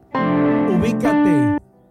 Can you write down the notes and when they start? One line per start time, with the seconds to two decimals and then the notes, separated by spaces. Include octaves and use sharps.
0.14 C3 F3 A3 C4 D4
1.05 D4